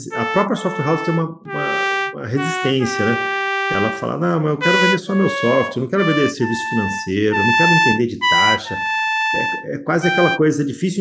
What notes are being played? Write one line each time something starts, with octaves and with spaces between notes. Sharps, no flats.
A4
A4
G4
F#4
G4
B4
C#5
D5
A5
A5
B5
A5
G5